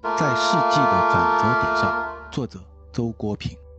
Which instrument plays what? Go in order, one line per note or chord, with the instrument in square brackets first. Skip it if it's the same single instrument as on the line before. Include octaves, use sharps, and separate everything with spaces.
[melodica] A3 A#3 F4 A#4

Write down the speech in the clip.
《在世纪的转折点上》，作者周国平，